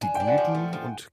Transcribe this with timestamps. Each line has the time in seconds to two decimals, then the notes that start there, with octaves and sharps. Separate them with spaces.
0.01 D4 G#5
0.15 D4 G5
0.27 F#5 G#5
0.38 F3
0.55 A3
0.73 F3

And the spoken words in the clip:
die Guten und